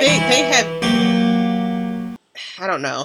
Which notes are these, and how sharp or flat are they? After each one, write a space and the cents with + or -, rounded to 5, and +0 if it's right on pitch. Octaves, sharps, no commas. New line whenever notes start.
E3 -10 E4 -20 C#6 +0
F#3 +0 A#3 +5 G4 +0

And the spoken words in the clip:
they they have. I don't know.